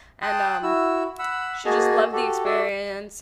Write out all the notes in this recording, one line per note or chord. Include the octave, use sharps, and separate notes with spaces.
G5 A5 C6 D#6 F#6
E4 F#4 E6
F#5 B5 E6
A#3 F#4 G#4 D#5 A5
F#4 G4 A4
F#4 A4 D5 E5 A5